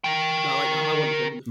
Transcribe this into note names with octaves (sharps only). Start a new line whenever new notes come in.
A#4 G5